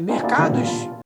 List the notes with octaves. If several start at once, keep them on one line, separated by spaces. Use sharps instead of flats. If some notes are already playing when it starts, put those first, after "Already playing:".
B3 C4 D4 D#4 F4 G#4
A#3 E4 F#4 G#4 D5
D3 D#3 F3 G3 A#3 C4
A#2 B3
F4 A5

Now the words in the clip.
Mercados